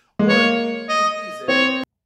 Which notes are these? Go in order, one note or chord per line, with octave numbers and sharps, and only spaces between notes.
G#3
A#3 C#5
D#5
C4 C#5